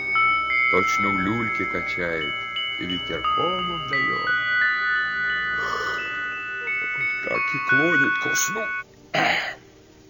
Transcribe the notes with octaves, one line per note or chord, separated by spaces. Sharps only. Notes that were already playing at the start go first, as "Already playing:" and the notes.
Already playing: C#7
E6
C7
C7
G#6
E6
C#7
F#7
F#7
F#7
D#6
D#6
B6
F#6
A6
F#7
F#7
A6
E7
E7
C#7
C#7
C#6
F#6
F#6
F#6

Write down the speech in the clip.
Точно в люльке качает и ветерком обдает. Так и клонит ко сну.